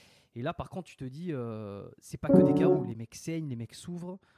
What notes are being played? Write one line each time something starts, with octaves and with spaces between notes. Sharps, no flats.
D3 F#3 C#4